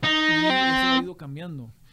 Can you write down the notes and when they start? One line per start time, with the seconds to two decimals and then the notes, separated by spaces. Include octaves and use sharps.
0.03 D#4
0.50 C4